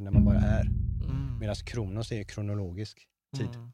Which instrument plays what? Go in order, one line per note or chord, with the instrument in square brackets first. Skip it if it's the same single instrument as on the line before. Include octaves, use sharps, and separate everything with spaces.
[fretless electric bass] E1 A#1 F#2 G#3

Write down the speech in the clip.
när man bara är. Mm. Medan Kronos är kronologisk tid, Mm.